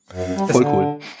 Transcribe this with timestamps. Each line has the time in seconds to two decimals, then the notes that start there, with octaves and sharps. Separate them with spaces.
0.12 F#2
0.23 F#2
0.35 G3
0.47 A#2
0.59 D3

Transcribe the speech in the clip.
Voll das, cool.